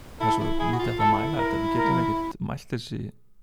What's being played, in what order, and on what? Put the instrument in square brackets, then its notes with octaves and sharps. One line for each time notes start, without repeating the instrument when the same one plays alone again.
[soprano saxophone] E4 [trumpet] A4
[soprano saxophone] E4
[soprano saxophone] E4 [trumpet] G#4
[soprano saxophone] F#4
F4
[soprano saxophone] E4 [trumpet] A4
[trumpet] A#4
A#4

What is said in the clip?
það er svo lítið að það mæla þetta. Við getum ekkert mælt þessi